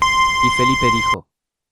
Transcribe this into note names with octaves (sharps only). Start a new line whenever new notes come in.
C6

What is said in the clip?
Y Felipe dijo,